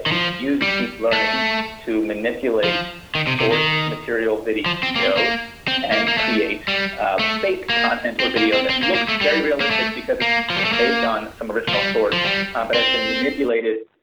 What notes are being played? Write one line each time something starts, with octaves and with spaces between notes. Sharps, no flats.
D#3
F3
G3
A3
F3
D#3
C3
C3
D#3
F3
C4
A#3
C4
A#3
C4
A#3
A#3
A3
G3
A3
A#3
C4
A#3
C4
C4
A#3
A#3
A3
G3
A#3
A3
A#3
F3
G3
A3
A#3
F3
G3
F3
G3
C4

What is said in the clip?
you can use deep learning to manipulate source material video and create uh, fake content or video that looks very realistic because it's it's based on some original source, uh, but has been manipulated